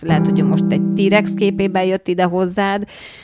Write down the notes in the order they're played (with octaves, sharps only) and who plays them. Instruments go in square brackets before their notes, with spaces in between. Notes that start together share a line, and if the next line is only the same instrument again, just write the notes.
[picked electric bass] E3 G3